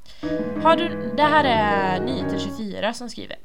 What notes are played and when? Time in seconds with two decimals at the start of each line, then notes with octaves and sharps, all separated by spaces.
0.23 E3 D#4
0.39 G#2
0.56 E3 D#4
0.72 G#2
0.89 E3
1.05 G#2
1.22 D#3 E4
1.38 F#2 D#5
1.54 D#3
1.71 F#2 A#4
1.83 G#4
1.87 D#3
1.95 F#4
2.04 F#2 E4
2.20 D#3 C#4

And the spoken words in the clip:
Har du, det här är Nyheter 24 som skriver.